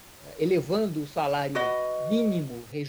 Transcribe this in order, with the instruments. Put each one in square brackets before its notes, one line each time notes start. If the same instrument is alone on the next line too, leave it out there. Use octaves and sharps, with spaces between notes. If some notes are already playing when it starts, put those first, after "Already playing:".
[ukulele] F#4 B4 D#5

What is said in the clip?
é, elevando o salário mínimo